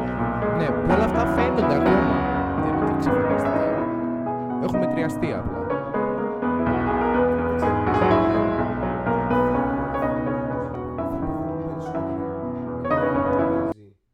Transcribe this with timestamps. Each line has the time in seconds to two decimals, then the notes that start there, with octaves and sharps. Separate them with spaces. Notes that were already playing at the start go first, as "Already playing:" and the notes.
Already playing: B1 F#3
0.17 A#2
0.42 G#3
0.66 E2
0.90 D#2 F#3 F#4
1.14 C#3 E4
1.38 E2 F#3 F#4
1.61 E2 E4
1.81 E4
1.85 C#2 F#3 F#4
2.10 C#3
2.34 F#1
2.58 D#3
2.73 F#4
2.82 F#2 G#3 G#4
3.06 G#1 B3 B4
3.24 D#5
3.30 G#3 C#4 C#5
3.45 E5
3.53 E3 D#4 D#5
3.78 B2 E4 E5
4.02 B2
4.26 B2 G#4 G#5
4.50 B2 F#4 F#5
4.73 C#3 D#4 D#5
4.98 G#1
5.22 A#2
5.46 A#1
5.53 A#4
5.62 B4
5.70 C#3 C#4 C#5
5.94 G#3 B3 B4
6.18 G#3 A#3 A#4
6.42 E2 B3 B4
6.59 E4
6.66 B1
6.73 F#4
6.87 B2 G#4
7.01 A#4
7.14 E2 B3 B4
7.38 E2
7.62 G#2 G#3 G#4
7.87 A#1 F#4
7.94 G#4
8.02 F#3 F#4
8.10 A#1 E4
8.35 G#3
8.58 B1
8.83 F#3
9.06 B1 A#3 A#4
9.30 B1 B3 B4
9.54 C#2 C#4 C#5
9.78 C#3
9.94 C#5
10.02 B2 D#4 D#5
10.26 C#2 C#4 C#5
10.50 E1 B3 B4
10.74 E1 F#4 F#5
10.98 F#2 E4 E5
11.22 D#3
11.47 E3
11.71 E3
11.86 F#5
11.94 F#2 E4 E5
12.18 E3
12.42 B2
12.66 E2
12.85 C#5
12.90 C#3 D#4 D#5
12.97 B4
13.03 C#4 C#5
13.14 F#1 C#4 C#5
13.26 B3 B4
13.39 E3 E4